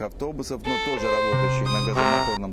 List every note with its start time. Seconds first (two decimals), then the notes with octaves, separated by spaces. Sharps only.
0.65 A4
1.00 C5
1.32 C3
1.66 C5 D#6
1.96 C3 A#5 C#6 E6 F6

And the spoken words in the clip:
автобусов, но тоже работающих на газомоторном